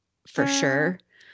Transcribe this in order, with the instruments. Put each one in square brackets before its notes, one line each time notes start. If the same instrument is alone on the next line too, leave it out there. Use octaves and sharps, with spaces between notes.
[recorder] C#4